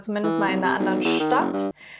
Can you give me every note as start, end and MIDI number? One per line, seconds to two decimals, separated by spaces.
0.24 0.46 52
0.48 0.60 36
0.64 0.73 48
0.80 1.04 35
1.04 1.18 40
1.20 1.36 51
1.39 1.51 30
1.53 1.68 43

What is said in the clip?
zumindest mal in einer anderen Stadt